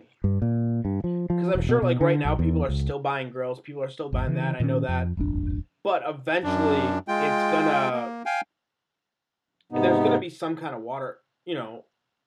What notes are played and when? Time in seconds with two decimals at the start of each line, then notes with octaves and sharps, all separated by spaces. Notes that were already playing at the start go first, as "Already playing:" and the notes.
0.24 G2
0.42 A#2
0.85 G2
1.04 F3
1.30 F3
1.55 E1
1.69 B2
1.82 B2
2.01 D3
2.25 B1
2.39 E2
2.69 C#2
4.13 G#1 E2
4.26 C#3 E3
4.60 A#2 D#3 C4 C#4
4.89 F2
5.17 D#1 G#1 F2 D4
6.44 F#2 D4
7.08 G#3 F4 G5
7.92 A#3
8.26 F5 G5 G#5
9.72 G#2 C3 B3 D#4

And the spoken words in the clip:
Right. because I'm sure like right now people are still buying grills, people are still buying that. I know that, but eventually it's gonna there's gonna be some kind of water, you know,